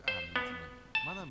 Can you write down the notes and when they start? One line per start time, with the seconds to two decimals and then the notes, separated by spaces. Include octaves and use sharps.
0.08 C5
0.36 B3
0.95 A5